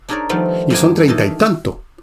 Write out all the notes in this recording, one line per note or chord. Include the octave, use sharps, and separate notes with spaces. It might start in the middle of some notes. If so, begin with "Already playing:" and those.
D4 D#4 G#4 A#4 C#5 D5
D#3 F3 G3 A3 B3 C4
F#2 A#3 D4 D#5 G5 G#5
D#3 E3 A4 D#5